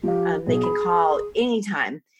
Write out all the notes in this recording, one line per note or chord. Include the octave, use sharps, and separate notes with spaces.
F3 G4 F5
B1 G#4
B5